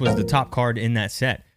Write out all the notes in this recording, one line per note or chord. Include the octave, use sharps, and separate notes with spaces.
C#2 A2 F3 B3 A#4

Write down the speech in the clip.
was the top card in that set.